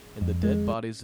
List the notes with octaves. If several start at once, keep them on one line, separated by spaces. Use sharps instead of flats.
F2
G#3